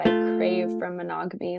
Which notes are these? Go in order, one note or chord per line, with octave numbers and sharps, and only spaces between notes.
A3 F4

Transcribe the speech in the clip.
I crave from monogamy,